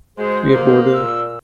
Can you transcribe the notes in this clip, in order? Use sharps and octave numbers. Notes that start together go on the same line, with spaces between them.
G#3 F#4 G#4 C5
A#3
A#2 E6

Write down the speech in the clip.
توی برد